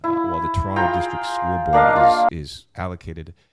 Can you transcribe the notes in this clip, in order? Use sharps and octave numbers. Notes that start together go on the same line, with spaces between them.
E4
F4 G#4 G5 A#5
A#3 D4 D#5 F5
F4